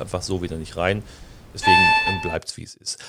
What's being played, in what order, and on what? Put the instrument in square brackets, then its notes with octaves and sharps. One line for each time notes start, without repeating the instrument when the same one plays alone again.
[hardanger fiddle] A5